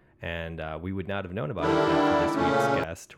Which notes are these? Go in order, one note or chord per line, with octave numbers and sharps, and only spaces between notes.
D3 D#3 G3 D4 E4
A#2 C#3 A3 C#4